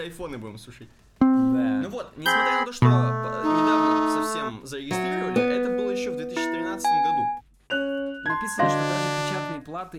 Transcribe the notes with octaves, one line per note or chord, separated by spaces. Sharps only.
C4
C4 G#4 B5 G6
B2 A3
D#4
F#3
B3
E4
G#5
C#4 F#6 F7
A5 C6 G#6
D3 D4 F#4 C5 D#5 F5 C6 A#6